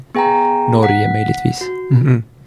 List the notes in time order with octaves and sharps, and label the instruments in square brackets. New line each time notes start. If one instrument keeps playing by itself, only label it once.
[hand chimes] B3 G#4 G5 G#5 A#5
F#5 B6
F#4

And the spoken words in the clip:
Norge möjligtvis. Mm.